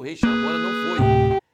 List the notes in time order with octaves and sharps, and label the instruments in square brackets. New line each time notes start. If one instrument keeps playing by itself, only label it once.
[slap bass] A#3 [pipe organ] G#4 B4
[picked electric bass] D1 A2 C3 [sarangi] G4